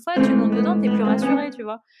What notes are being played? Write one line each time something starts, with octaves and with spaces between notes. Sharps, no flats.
G#2 E3 A3 A#3 C4
B3
B3
A#3 C4
B3 C#4